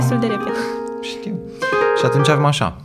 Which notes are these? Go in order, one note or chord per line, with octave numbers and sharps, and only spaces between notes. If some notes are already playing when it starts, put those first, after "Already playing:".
Already playing: A#3 C4
G4
G4
G#4
A#4
C5
G#4
A#4
G#4
G4